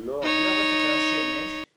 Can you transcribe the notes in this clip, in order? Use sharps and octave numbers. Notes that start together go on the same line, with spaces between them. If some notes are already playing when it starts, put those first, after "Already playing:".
D#4 C#5